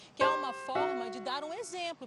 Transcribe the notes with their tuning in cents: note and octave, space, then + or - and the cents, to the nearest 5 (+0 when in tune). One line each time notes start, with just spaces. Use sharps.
G4 +0 C5 +20
F#4 +0 E5 +45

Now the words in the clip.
que é uma forma de dar um exemplo